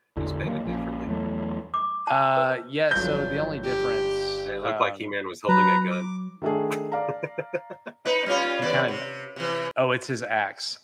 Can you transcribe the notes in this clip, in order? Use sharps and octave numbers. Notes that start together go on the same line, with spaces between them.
A1 E2 D3
D#3 F#3 A3 A#3
A#1 F3 A#3 C#4
E2 F#3 A3
D6
A5
B4
G1 F2 F#3 D4 G6
G4
F#3 B4 A#5
D6
D#3 A3 D4 G#4
D5 F5 A#5
D#4 B4
G3 C#4 F4
D#2 B3 D5
C3
C3 E3